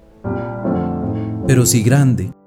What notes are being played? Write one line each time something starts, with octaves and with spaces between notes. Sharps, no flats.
C2 A#2 G3
F2 D3 A3 C4 F4
A2 A3 C4 D#4
A2 F3 C4 F4
C3 F3 A#3 F4